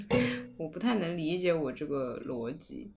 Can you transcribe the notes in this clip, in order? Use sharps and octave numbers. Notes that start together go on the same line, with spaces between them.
F#2 B2 C#5